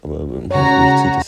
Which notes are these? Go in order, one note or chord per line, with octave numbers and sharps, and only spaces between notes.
C#3 F#4 C#5 A#5